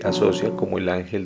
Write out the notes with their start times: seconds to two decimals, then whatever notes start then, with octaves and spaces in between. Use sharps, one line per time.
0.05 B2 D3 F3 F#3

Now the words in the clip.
asocia como el ángel